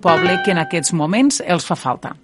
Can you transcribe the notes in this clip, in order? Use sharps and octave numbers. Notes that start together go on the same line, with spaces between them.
F#4
F#5
G5